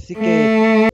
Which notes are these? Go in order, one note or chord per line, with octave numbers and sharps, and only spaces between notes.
A3